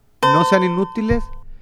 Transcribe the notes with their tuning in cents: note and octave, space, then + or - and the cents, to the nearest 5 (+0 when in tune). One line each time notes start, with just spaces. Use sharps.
C5 -35 A5 +40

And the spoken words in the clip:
no sean inútiles,